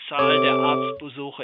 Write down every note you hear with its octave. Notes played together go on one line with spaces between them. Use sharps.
C3 A4 C#5 D6